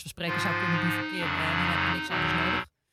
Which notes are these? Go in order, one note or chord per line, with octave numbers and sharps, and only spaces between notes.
G#2 F3 F4
D#4
F2 C#3 F#3 D4
D#4
E2 B2 F#3 D#4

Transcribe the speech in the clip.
van spreken zou kunnen bivakeren. En dan heb je niks anders nodig.